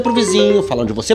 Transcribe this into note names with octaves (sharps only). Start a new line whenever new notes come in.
A#5
G#4
F#4
C5
G4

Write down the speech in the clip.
pro vizinho, falam de você